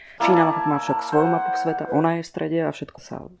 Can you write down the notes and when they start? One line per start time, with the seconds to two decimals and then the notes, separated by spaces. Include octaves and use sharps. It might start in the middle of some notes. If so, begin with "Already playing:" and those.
0.20 A#3 E4 D5 A5
1.12 C5 F#5
1.87 B4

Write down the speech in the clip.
Čína má však svoju mapu sveta, ona je v strede a všetko sa